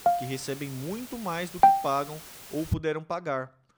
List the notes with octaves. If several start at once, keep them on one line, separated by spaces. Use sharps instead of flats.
F5
G5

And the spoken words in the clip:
que recebem muito mais do que pagam ou puderam pagar.